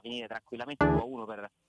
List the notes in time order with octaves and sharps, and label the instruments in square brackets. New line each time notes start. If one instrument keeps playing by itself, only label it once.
[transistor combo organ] D2 E3 G#4 [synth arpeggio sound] D4